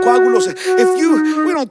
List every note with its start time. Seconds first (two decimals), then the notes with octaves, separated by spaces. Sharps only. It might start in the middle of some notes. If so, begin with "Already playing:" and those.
Already playing: F#4
0.65 F#4
1.05 D#4
1.35 D#4